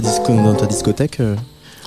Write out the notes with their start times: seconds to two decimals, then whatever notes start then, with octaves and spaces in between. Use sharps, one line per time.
0.04 G#3 F#4 A4 B4 F5
0.34 A#2 D3 F#3 C5 G#5
0.53 C4 G4 A4 C#5
0.73 F4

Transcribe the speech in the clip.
disco, dans ta discothèque.